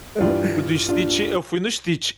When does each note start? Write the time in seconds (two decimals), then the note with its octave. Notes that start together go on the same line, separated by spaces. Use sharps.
0.20 G2 E3 G3 D4 F4
0.88 D4 F4